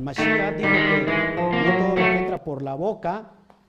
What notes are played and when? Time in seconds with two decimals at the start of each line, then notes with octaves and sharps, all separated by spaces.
0.18 D#3 A3
0.63 D#3 G3
0.74 G#3
0.85 G3
1.07 E3 G#3
1.37 F3
1.53 A#3
1.67 F#3
1.97 F#3 A3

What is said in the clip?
Mashiach dijo que no todo lo que entra por la boca